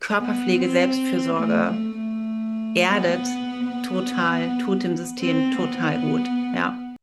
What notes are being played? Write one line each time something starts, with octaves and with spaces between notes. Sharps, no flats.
B3
C4
A3
A3
B3
B3
C4
B3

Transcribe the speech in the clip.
Körperpflege, Selbstfürsorge erdet total, tut dem System total gut. Ja.